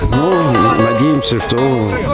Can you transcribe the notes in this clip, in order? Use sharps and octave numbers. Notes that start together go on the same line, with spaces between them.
B3
C#5
G4
C#5
G#5
A#3